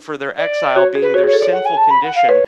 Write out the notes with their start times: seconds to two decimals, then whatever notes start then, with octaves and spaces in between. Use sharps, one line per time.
0.38 D5
0.75 F#4 C#5
0.95 G#4
1.02 B4
1.14 F#4 C#5
1.24 G#4
1.27 C#5
1.33 A4
1.40 C#5 D5
1.52 F#5
1.65 G#5
1.77 A5
1.90 B5
2.03 F#5
2.15 F5
2.29 B4 C#5